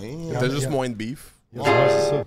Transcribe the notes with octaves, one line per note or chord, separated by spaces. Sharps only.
A2 G3 F4 G#4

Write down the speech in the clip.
il y a juste moins de beef. Ouais, c'est ça.